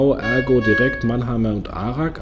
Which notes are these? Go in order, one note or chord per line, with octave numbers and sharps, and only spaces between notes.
C#5
C#5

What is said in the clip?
Ergo, Direkt, Mannheimer und ARAG.